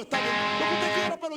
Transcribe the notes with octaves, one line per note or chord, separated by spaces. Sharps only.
G#3 C4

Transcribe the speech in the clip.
está bien. Lo que usted quiera, pero